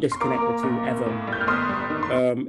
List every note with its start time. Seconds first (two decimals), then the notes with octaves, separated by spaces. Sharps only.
0.12 C6
0.20 A#3 A#5 D6
0.42 A#3
0.63 A#1
0.85 A#3
1.06 A2
1.27 G3
1.33 G6
1.41 F6
1.47 G1 C6 D#6
1.69 G3
1.90 D#3
2.03 C6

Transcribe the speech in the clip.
disconnect the two ever. Um,